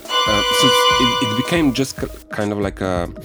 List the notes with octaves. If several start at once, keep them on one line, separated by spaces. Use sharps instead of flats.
B4 C6 D6 F#6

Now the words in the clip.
Uh, so it, it became just kind of like a